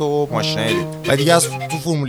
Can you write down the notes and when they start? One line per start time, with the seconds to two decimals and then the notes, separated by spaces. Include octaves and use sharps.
0.30 D#3
0.68 F4
1.04 C3 F4
1.17 G#4
1.30 A#4
1.42 A#4
1.51 G#5
1.60 F5
1.69 G#5